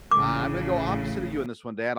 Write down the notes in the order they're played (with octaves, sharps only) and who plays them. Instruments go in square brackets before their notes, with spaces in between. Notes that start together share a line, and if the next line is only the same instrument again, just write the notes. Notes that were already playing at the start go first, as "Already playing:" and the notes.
[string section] A1 A2 C#3 [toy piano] D6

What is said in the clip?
Uh, I'm going to go opposite of you in this one, Dad.